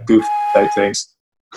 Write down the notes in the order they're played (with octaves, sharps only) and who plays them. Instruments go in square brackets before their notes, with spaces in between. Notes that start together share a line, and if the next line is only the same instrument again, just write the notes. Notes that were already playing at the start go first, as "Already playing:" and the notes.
[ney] G#5